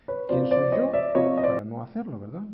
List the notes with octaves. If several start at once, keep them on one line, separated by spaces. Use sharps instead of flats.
B4 C#5
C3 F3 A#3 C5 D5
C5 D5
C#5 D#5
D5 E5
C3 F3 A#3 C#5 D#5
D#5
C5 D5